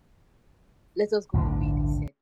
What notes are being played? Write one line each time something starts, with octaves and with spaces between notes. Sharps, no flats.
A1 D2 G2 D3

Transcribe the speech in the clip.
Let us go away, they said.